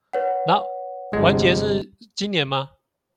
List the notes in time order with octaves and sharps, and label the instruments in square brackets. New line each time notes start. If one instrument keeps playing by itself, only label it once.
[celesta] B4 C#5 F#5
[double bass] G1 C3 [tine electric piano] G#3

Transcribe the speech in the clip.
那完结是今年吗？